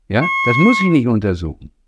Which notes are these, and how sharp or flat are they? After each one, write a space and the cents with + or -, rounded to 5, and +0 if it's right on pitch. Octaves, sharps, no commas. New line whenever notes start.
C#6 -40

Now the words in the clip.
Ja, das muss ich nicht untersuchen.